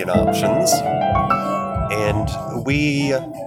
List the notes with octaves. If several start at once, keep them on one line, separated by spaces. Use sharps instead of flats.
G2 E3 A3 E5
F5
E5
E5
F5
F#5
G5
C#6
E6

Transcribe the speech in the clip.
in options. And we